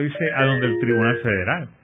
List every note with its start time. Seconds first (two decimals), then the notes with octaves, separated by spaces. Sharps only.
0.15 D5
0.26 G#6
0.39 G#4 A6
0.51 A#6
0.64 F4
0.89 A#4 G6
1.02 G#6